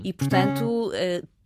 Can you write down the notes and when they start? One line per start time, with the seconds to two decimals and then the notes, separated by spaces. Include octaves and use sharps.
0.21 C#3
0.31 C3 C#4
0.49 C#3